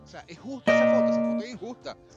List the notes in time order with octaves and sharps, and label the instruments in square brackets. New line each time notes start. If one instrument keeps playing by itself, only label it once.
[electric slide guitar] A#3 D5 [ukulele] D#5